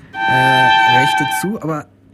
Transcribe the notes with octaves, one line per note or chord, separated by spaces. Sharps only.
G5 A5